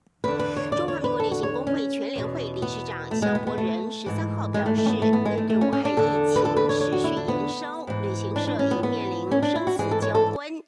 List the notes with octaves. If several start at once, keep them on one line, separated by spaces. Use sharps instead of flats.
E2 D3 B4
B4
C#5
D5
C#5
B4
A4
F#4
C#5
C#4
E2 B2
B3
A3
G#3
B3
B3
A3
G#2 E3
G#3
A3
A3
C#4
B3
A3
B3
G#3
A3
A3
C#4
C#4
D4
E2 D3 A4
B4
A4
B4
C#5
C#5
F#4
E4
D4
B3
G#2 E3
D4
D4
C#4
B3
B3
C#4
D4
E4
F#4
G#2 E3 G#4
A4
C#5
A4